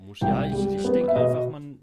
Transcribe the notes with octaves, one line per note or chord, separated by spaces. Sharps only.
C2 G5
G3
B3
E5
B2 D#5